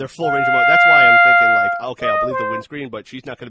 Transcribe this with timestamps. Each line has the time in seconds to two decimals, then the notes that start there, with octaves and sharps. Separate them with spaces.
0.24 F5
2.02 D#5
2.31 C5